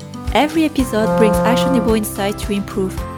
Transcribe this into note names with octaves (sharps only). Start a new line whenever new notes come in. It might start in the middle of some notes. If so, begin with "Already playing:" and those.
F3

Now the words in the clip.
Every episode brings actionable insight to improve